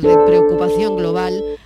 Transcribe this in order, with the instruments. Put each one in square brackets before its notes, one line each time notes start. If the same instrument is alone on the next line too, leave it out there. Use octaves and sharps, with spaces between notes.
[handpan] D4 A4 C5